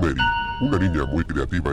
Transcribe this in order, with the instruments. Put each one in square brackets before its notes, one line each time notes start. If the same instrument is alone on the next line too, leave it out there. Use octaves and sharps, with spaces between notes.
[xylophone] A#5 F#6 F#7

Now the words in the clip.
Mary, una niña muy creativa